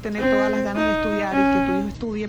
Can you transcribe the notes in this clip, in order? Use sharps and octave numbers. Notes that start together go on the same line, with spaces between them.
C4
D#4
C#4